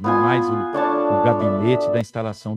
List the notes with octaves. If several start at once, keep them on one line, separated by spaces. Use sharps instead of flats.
B3 F4 G#5
A3 D4 C#5 A5
D5 E5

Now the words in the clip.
né, mais o, o gabinete da instalação